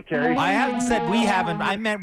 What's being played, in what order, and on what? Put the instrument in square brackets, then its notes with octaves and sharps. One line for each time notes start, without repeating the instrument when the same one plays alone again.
[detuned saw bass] B3
[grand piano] F#5
[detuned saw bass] C#4
[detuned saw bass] B3 [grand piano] G#5
[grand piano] F5
[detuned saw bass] A#3 [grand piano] G#5
[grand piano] A#5
G#5
[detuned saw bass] A#3 [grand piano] F#5
[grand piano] G#5
[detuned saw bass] G#3